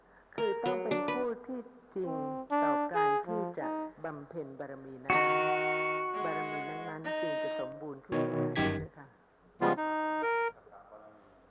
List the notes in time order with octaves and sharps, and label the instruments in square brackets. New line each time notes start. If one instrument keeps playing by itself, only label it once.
[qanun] A#4
F#3
D4
B4
[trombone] C4
D4
G#4
F3
D#4
[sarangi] D#3 [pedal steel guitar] F#4
[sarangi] G#3
D#4
[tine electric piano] B2 D#3 C#5
G1 F#2 D#3 G4 G#6 B6
[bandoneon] C#3 F3 G3 G#3 B3 F4
D#4
A#4